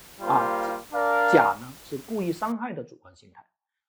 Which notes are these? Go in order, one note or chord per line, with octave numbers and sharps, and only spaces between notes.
G3 A#3 F4 C5
D4 A#4 D5 F5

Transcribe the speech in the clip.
啊，甲呢是故意伤害的主观心态